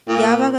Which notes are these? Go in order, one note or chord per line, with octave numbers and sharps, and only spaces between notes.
A#2